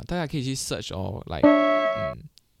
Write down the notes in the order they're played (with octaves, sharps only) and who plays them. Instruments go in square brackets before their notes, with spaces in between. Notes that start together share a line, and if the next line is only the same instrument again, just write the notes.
[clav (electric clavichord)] D4 [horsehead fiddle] C#5 E5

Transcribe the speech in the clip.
大家可以去 search 哦，来，嗯。